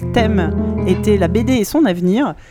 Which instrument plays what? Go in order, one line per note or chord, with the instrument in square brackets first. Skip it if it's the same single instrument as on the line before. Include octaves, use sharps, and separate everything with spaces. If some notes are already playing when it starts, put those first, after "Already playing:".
Already playing: [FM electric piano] E2 B2 [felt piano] F3
[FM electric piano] E2 [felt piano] G3
[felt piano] G#3
[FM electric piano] E2
[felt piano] A3
[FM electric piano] B2 [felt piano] G#3
[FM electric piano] E2
B2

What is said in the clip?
thème était la BD et son avenir.